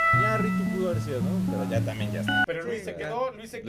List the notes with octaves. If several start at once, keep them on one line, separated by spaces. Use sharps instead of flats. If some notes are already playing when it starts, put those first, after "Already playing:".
Already playing: E5
B2
F#3
A3
A2
F#3
C#4
A2
G#3
C#4 F#5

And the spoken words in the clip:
¿va? Ya Ritu pudo haber sido, ¿no? Pero ya también ya está. Pero Sí, Luis se quedó, Luis se quedó.